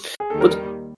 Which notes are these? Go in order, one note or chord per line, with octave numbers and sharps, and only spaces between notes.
G#4
D#2 D#3 G3 A4
A#4
A#4